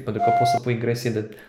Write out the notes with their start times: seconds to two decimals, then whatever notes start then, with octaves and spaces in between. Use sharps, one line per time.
0.20 F5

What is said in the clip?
Pentru că poți să pui gresie de